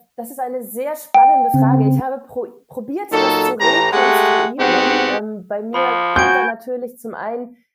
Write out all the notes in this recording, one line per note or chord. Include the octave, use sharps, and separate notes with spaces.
G5
C#3 C4
A#2 F#3 D#4 A4
A2 E3 G4 A#5
G#3 A3 G4 F#5
G#2 B3 C4 F#4 G4 F#5
F3 B5
F#4 G#5 G6 G#6 D7